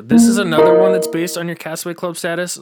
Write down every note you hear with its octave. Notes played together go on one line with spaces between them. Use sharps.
A#3
E4 A#4 D#5